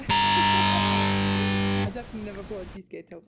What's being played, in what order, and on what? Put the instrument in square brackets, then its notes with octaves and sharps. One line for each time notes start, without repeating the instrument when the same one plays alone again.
[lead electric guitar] G2 A#5